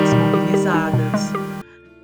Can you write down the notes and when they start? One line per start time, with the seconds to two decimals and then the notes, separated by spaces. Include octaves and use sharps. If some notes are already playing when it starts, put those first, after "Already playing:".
Already playing: D#3 G3
0.12 B2
0.34 G4
0.54 G4
0.74 D#4
0.93 B2
1.14 G#3
1.35 G4